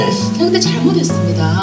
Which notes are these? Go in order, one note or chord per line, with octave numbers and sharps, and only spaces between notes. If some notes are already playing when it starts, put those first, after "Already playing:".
Already playing: G3 B4
A2
E3
G#2 C#5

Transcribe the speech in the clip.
네. 제가 그때 잘못했습니다.